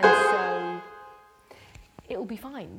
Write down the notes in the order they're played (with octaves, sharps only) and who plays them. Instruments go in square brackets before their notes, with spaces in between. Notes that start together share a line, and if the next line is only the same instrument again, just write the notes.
[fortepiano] G#4 C5 F#5 G#5